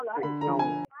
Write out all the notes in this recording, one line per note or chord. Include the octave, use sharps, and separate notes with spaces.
D3 B5
A#5
F3
G#5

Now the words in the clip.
ខ្ញុំ